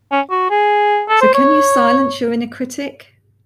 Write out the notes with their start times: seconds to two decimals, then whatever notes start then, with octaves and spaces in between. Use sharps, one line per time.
0.12 C#4
0.30 F#4
0.50 G#4
1.09 A4
1.21 C5
1.34 C#5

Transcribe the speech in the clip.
So, can you silence your inner critic?